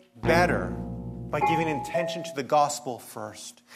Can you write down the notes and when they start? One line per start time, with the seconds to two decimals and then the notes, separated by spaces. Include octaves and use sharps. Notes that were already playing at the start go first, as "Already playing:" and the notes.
0.23 B1 A#2 F3
1.41 G4 G#5 A5
1.94 E5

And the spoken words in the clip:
better by giving attention to the gospel first.